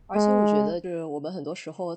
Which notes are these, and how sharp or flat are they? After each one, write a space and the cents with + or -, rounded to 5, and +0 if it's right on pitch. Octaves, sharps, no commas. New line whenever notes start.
G#3 +5